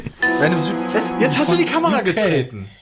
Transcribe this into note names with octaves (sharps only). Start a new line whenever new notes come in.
F3 F#3 B3 E4 G#5 A6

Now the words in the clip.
Nein, im Südwesten. Jetzt hast du die Kamera UK. getreten.